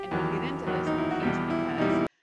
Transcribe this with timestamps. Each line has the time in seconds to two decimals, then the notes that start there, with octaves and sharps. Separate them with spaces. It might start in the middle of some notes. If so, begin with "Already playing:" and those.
Already playing: G4
0.11 E2 D#3 F#3
0.66 E2 D#3 F#3
0.87 D#4
0.98 E4
1.11 F#4
1.22 E2 B2 G3 G4
1.50 E4
1.78 E2 B2 G3 D#4
1.90 E4